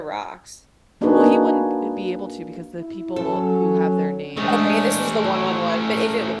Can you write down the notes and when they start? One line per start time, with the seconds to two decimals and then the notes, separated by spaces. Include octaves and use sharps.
1.01 A#3 D4 D#4 F#4 G#4 B4
2.78 E4
3.16 F#3 C#4 A4
4.37 G#3 A3 C#4 D4 C5
5.24 E4